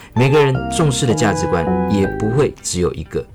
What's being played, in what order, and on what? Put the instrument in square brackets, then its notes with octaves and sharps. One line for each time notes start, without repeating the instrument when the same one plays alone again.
[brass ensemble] G#4 [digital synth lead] A5
[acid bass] C2 [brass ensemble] A#3 [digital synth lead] F5
[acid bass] D#3 [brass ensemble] B4 G#5
[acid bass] F2 [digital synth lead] F#3
[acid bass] G#1 [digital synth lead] G4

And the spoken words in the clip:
每个人重视的价值观也不会只有一个。